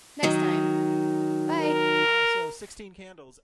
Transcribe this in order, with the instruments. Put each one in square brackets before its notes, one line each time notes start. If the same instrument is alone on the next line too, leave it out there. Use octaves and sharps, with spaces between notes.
[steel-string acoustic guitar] D#3 F#3 D#4
[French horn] A#4